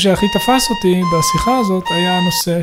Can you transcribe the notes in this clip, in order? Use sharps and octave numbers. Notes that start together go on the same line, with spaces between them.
A#5
C6
A#5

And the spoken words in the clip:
שהכי תפס אותי בשיחה הזאת היה הנושא